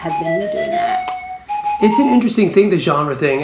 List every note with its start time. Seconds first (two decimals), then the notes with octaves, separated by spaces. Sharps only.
0.09 G#5
0.24 E5
0.40 D#5
0.55 E5
0.71 F5
0.87 F#5
1.49 G#5
1.64 G#5
1.80 A5
1.90 A#5
2.01 A5